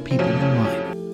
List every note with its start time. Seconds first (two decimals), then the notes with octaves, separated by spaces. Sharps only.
0.11 C4
0.19 F2 C#3 F#3 C#4
0.42 C#4
0.64 C#4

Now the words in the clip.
people in line.